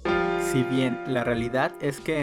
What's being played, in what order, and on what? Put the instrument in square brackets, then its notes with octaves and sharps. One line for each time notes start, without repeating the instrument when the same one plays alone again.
[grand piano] F3 G3 F4